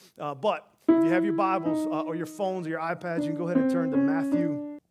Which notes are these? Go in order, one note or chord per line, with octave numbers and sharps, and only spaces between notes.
E4
D#4
D4
C4
C#4
D4